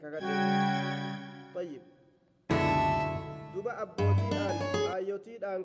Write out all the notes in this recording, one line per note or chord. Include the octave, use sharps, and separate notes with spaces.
C#3 G3 F#4 G5 G#6
C#2 F#2 B2 D3 G#3 A3 E4 E5
G2
E4
D4
G#5
C#5
G#4